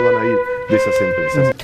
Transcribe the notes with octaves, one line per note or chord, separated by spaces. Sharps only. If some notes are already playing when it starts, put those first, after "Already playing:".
Already playing: B4
C5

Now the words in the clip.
van a ir de esas empresas.